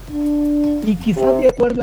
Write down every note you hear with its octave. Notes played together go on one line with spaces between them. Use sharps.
D4
C3